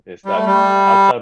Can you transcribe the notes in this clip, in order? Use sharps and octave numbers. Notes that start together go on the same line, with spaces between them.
G3
A3
G3